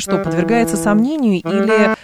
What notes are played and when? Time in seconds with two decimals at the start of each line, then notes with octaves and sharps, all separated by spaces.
0.08 G3
0.25 E3
1.45 E3
1.51 G3
1.69 A3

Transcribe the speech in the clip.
что, подвергается сомнению или